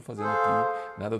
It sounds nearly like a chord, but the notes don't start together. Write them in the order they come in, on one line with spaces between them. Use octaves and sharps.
G#4 A4 C5 F5